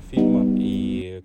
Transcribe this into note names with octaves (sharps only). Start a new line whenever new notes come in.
G3 B3 D#4